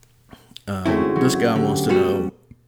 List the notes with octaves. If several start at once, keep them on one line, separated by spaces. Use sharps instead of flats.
G#1 G#3 A3 C4 C#4 E4 F#4
F#3
D2 D3 G4
B2 G3 F#4